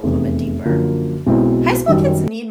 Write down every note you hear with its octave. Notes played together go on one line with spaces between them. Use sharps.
F1 E2 C3
F#2 D3 F3 A#3
B1 B2 G#3 C4 E4
F#2 D#3 G3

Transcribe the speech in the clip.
little bit deeper. High school kids need